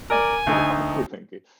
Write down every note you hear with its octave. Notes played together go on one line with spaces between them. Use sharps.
A#4 D5 G#5
D2 D#4